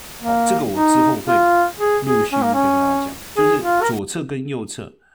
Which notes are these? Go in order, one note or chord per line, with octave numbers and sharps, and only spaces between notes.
A#3
D#4
F4
G#4
G#4
C#4
A#3
C#4
G#4
F4
A#4